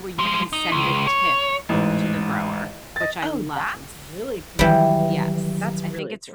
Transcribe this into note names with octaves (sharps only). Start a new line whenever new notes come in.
F3 G#3
D#4
C#2
C#5
A1 G#2
D#5 A6
D#3 E3 F#3 G3